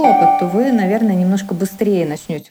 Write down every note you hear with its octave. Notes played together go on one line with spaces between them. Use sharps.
D4 F#5 G5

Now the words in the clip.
опыт, то вы, наверное, немножко быстрее начнете